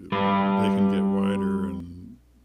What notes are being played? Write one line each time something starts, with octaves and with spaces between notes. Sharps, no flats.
G3 B4